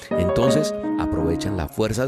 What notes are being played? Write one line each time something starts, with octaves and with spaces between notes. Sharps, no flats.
G3 D#5
C#5
C#5
G#3 D#5
D#4
C#2